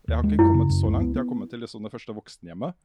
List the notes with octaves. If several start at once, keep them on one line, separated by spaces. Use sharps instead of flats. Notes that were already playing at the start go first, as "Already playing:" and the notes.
D#2
G#3
F#2 E4
C#3
F#2
C#2
B3
B3